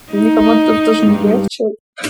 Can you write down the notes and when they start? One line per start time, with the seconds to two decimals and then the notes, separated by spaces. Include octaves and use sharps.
0.12 D#4
1.07 G2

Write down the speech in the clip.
никому от этого тоже не легче.